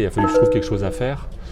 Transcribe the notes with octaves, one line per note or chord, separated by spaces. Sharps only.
D#4
A#4
D#4
B4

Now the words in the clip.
il a fallu que je trouve quelque chose à faire.